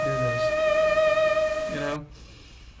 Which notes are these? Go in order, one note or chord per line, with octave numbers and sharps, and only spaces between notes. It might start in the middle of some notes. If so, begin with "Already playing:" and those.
Already playing: D#5